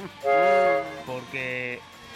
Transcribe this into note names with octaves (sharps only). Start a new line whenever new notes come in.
G#4 C#5 F5